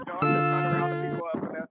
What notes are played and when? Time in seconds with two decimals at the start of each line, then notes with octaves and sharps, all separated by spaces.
0.22 D3 F4 A4 E6